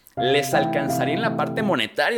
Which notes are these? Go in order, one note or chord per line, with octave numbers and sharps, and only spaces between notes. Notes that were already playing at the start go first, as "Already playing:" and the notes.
C3 F5
E3 A3 E4 G5
C3 F5
E3 A3 E4
C3